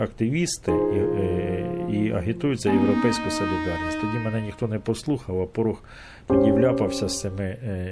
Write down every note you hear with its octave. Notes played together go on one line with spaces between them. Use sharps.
F3 D#4 G#4 C5
A#3 B3 C#4 D#4
C#4 G4 C5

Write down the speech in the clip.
активісти і е, і агітують за європейську солідарність. Тоді мене ніхто не послухав, а порох тоді вляпався з цими